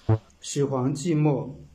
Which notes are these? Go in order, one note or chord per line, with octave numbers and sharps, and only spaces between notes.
A2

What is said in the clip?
始皇既没，